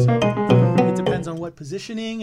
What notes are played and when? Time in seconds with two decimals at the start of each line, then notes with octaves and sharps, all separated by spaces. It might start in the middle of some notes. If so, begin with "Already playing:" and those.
Already playing: B2
0.08 A#3
0.22 G#3 D#4
0.37 G#3
0.49 B2 F#3
0.62 F3
0.75 F#3 B3
1.07 C#2